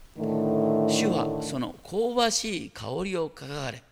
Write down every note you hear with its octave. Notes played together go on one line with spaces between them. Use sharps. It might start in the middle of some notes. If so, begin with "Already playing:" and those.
A2 D3 D#3 A3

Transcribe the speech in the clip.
主はその香ばしい香りをかがれ